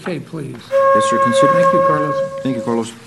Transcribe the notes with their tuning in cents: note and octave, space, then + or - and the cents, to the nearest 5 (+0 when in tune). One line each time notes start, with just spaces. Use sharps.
C#5 -35